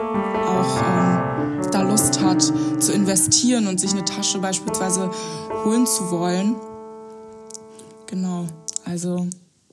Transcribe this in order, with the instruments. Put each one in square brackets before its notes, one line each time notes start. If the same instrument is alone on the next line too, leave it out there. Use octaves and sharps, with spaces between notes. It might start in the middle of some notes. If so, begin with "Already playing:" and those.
Already playing: [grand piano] A3 A#3
G3
A3
C3
A#2
C3
C3
D3
F#3
C3
D3
D#3
G3
A3
A3